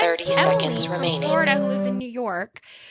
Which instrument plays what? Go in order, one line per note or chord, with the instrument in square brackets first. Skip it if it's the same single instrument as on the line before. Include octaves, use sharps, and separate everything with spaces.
[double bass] E3 [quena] C#5
[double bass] E3
[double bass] G3 [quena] D5
[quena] C#5
D5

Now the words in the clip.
30 Emily from remaining. Florida who lives in New York.